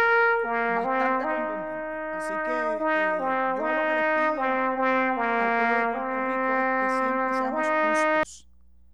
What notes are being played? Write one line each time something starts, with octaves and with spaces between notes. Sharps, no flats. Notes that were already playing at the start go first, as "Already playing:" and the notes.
Already playing: A#4
A#3
C4
D#4
D#4
C4
D#4
C4
C4
A#3
C4
D#4